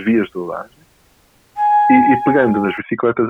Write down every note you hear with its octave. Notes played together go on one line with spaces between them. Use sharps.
G#5